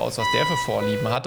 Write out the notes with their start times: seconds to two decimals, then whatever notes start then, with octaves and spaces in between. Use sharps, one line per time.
0.20 B5
0.79 B4